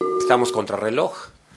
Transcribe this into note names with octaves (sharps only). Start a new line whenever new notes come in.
F#4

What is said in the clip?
Estamos contra reloj,